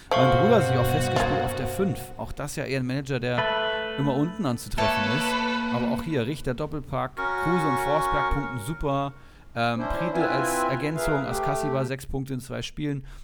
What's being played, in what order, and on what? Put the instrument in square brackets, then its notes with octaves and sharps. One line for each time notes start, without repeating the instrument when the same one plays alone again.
[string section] G2 B2 F#4 [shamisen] A3 [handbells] C5 F5 C#6
[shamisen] A#3 F4
[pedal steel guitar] A3 B4
[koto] A3 C#5 A5 [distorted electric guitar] A#3 [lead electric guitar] A4 [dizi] B4
[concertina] C#4 F#4 A#4 C#6
[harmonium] C#4 D4 E4 C5
C4 E4 F4 B4 E5 G#5
G#4 A#4 B4 E5 F5
A3 G4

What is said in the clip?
Mein Bruder hat sich auch festgespielt auf der 5. Auch das ja eher ein Manager, der immer unten anzutreffen ist. Aber auch hier Richter Doppelpack, Kruse und Forsberg punkten super. Ähm, Prietl als Ergänzung, Askasiba sechs Punkte in zwei Spielen